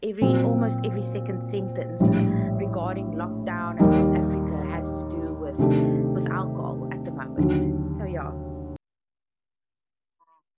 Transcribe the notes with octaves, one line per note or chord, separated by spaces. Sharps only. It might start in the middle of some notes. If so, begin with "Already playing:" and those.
A#2 F#3 C4
A#1 A2 G3
D#2 D#3 G3 A#3 D#4
C3 D#3 A3 D4 G4
D#2 D3 F#3